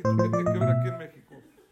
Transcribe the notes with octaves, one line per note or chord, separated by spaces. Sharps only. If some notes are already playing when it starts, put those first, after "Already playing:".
A2 C5
F3 C5
F3 D5
A2 D#5
B2 E5